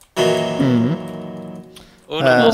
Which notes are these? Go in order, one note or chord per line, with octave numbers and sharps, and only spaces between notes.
F#2 A#2 D#3 E3 F#3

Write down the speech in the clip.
Mm. Og når man Eh.